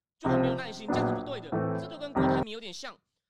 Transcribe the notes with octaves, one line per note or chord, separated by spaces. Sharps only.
C#2 C3 F3
A#1 A#2 F#3 B3 D4
A2 E3 A3 C4
F1 F2 C3 D#3 G3